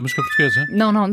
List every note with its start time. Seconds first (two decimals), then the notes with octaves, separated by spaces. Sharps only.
0.07 B6
0.18 D#6
0.30 A6